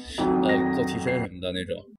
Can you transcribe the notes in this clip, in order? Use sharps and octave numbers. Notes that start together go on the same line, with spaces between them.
F2 D#3 F#3
A#6
C7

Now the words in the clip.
呃做替身什么的那种。